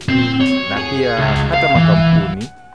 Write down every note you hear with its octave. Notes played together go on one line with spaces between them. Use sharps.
C4
C#5
G#4
C#2
F5
E3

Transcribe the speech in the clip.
Mm. na pia hata makampuni